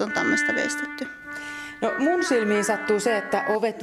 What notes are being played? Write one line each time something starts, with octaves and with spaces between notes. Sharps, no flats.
D4
D4
F#4
F#4
F#4
E4
D4
D4
E4
D4
C#4
C#4